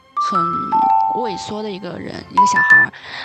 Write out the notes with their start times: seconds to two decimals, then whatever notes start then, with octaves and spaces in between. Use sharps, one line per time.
0.17 D6
0.35 E6
0.53 E6
0.72 A5
0.82 G5
0.90 A5
2.37 B5
2.56 A6
2.70 A6